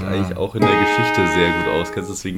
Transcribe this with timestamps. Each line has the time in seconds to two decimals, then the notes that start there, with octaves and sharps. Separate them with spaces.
0.62 D#4 G#4